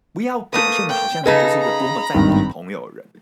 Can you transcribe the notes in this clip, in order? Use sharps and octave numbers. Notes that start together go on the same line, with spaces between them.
A3 A#3 B4 D#6
G5
C#3 D#4 G#4 A4 B4 A#6
A#5 B5
G#1 G2 D#3